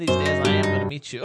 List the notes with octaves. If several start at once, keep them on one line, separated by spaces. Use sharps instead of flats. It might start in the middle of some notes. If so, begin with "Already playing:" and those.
F#2 C5
D#4
G2 G4
D#4